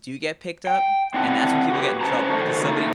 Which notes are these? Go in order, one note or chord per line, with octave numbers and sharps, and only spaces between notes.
G5
C4 D4 E4 F#5 A5
F#4 G4 B4
C#4 B4 C5 A5 A#5
D#3 D4 F#4 A4 C5
A3 A#3 D#4 F#4 A#4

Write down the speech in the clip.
do get picked up and that's when people get in trouble cuz somebody